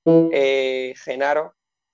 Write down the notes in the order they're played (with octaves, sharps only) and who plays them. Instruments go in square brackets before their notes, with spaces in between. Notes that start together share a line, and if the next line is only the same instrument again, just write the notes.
[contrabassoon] E3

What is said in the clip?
eh, Genaro